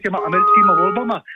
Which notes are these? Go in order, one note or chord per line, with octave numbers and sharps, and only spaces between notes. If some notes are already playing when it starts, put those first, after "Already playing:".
G#4 C6
D#6
G#4 D#6
F6
G#4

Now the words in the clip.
těma americkými volbama